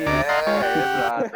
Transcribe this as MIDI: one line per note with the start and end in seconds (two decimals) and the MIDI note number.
0.07 0.22 38
0.07 0.22 62
0.07 0.22 82
0.07 0.22 86
0.29 0.40 75
0.29 0.40 77
0.29 0.40 78
0.29 0.40 82
0.29 0.40 84
0.47 0.62 56
0.47 0.62 65
0.47 0.62 73
0.63 1.08 67
0.63 1.08 78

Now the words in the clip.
É, exato.